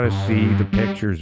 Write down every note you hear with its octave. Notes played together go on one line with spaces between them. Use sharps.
G2
G3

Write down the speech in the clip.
to see the pictures